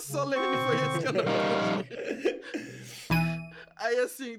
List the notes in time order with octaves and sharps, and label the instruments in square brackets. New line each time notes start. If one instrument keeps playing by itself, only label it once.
[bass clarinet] C#3
[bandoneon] C4 C#6 [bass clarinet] F#4
[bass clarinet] D3
[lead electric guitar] G3 D#4 [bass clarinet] A#4 [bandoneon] F5
[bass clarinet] F3
[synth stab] B1 E3 D#7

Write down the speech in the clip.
solene foi esse que eu não entendi? Aí, assim,